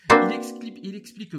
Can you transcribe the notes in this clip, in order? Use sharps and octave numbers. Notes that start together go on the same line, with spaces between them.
A#3 C4 D4 F#4 B4 C5